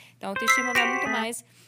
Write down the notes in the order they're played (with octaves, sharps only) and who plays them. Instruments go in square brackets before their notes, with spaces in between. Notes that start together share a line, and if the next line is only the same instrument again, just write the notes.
[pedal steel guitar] C5
[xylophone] E6 C7 [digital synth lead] B6
[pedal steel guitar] F#4 G4 C5 [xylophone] A#6 D7 F7
[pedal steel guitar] A3 G#4